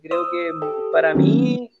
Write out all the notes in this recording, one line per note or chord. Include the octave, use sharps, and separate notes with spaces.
C5 D#6 E6
G4 A4
D#3 F#3 A3 A#3 C4 C#4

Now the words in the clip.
creo que para mí,